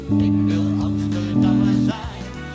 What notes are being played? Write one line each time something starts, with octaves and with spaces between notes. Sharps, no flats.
G#2 G#3 D4
B2 G#3 B3 D4